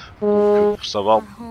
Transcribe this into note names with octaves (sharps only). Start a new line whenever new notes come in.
G#3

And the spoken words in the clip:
Donc euh, pour savoir